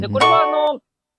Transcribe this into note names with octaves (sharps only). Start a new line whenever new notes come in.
F#4 A4 D5 C#6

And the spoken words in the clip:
で、これはあの、